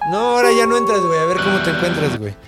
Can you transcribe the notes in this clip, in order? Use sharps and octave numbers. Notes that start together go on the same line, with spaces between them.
G#5
G4 C#5
E2 F#3 G3 F#6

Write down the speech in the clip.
No, ahora ya no entras, güey. A ver cómo te encuentras, güey.